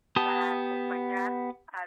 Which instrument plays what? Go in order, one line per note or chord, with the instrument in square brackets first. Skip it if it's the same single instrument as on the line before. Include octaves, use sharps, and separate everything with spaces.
[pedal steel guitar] B3 G4 A5 D#6